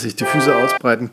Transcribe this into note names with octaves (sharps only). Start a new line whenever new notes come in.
F2 C3 G4